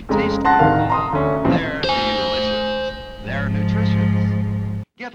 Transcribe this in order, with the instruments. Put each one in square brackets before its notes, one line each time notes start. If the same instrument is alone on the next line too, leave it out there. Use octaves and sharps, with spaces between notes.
[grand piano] F2 C#3 G#3 A#5
F#5 A5 C6 F#6 A#6
D1 C3 D#3 A#4 F5
A#5 C6 D#6
D2 C#4
A#2 C#3 E3 F3 C4
[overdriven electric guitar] C5 G#5
[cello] G#2 F3